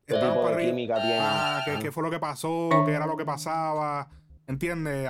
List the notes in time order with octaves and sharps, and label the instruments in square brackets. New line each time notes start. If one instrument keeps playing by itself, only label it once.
[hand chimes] C5 D5 E5
[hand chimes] E5 [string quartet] G5 A5 F6
[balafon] D#3 D4 C#5 E5 C#6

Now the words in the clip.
¿Qué tipo de química tiene? Ajá, que, fue lo que pasó, qué era lo que pasaba, ¿entiendes?